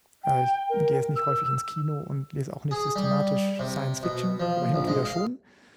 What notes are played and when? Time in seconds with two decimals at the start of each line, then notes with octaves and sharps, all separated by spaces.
0.24 G5
0.70 A#4
1.16 E6
2.71 G#4
2.96 G3
3.59 C3
4.03 B2
4.40 F3
4.74 A#1
4.88 G#3
5.05 F5